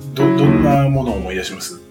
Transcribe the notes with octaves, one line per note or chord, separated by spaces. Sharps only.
F#3 E4
D#2